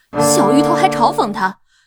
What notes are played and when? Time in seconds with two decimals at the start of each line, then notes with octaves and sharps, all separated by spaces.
0.13 D3 A#3